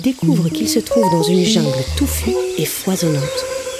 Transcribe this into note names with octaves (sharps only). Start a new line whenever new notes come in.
E3
D#4
C#5
A#5
G#4
A3
C5
D#2
F#4